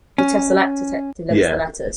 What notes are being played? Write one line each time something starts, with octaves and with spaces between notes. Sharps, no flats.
C#4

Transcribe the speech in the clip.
the Tesseract te- delivers Yeah, the letters.